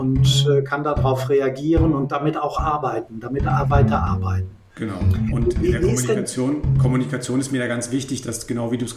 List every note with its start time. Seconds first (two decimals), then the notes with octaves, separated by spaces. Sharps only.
0.16 C#3
0.25 D3
0.32 C#3
0.96 B2
1.77 D3
2.59 D3
3.39 D3
3.50 D3
3.60 C#3
3.70 C#3
3.75 B2
3.80 A2
3.94 E2
4.07 F#2
5.01 F#2
5.15 A2
5.28 C#3
5.42 D3
5.56 E3
5.68 D3
5.83 B2
6.63 C#3
6.75 C#3
6.84 D3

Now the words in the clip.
und äh, kann darauf reagieren und damit auch arbeiten, damit weiterarbeiten. Genau. Und in der Kommunikation, Kommunikation ist mir da ganz wichtig, dass genau wie du es